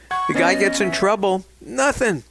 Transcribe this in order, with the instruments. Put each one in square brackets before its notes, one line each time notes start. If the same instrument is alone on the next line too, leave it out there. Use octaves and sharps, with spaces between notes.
[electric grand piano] F#5 G#6 [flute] C#6
[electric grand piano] B3 C#4 A6 [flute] D#5
[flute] E5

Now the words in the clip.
The guy gets in trouble, nothing.